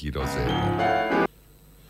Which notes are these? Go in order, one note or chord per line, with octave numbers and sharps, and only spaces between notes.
C#2
G#2 F3 G7
A3 E4 C#5 F5 F#5
E3 F3 G#3 B3 F#4 G4